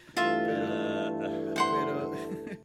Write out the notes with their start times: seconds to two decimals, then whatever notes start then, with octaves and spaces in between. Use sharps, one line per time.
0.17 G2 E3 A3 F4 E5
1.56 C5 F#5 C6